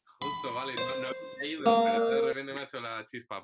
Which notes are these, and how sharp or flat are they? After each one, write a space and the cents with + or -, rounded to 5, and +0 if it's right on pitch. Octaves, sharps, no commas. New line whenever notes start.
B5 +15
C5 -5
A#3 -25